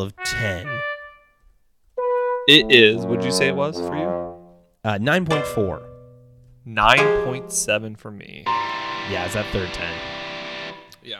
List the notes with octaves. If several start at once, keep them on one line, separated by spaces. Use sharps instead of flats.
F#4
D5
B4
A2
F#2
F2
B2 C5 D5
F3 G#3 G4 C5 G#5 A#5
E3 G3 A#5 C6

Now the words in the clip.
of 10. it is, what'd you say it was for you? Uh, 9.4. 9.7 for me. Yeah, it's that third 10. Yeah.